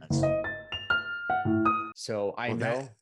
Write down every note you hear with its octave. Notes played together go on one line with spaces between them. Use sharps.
F#1
D#5
A6
F7
F6
F#5
A2
D#6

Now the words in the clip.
That's... so i well, know that...